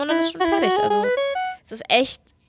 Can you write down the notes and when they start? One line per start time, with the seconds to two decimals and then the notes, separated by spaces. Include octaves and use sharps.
0.10 E4
0.41 F#4
0.45 E4
0.63 F#4
0.77 G#4
0.90 G#4
1.04 B4
1.17 C#5
1.35 F#5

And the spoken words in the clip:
und dann ist schon fertig. Also es ist echt,